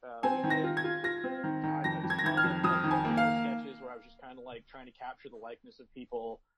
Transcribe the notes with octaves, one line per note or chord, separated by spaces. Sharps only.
C4 G#5
D#3
A#6
F4
G#6
F4
F4 A#6
C4
D#3
D#3
F2 A#6
F2
G#6
A#6
D#3 G#6
F6
F2
F2 D#6
D#3
G#5
A#3
F5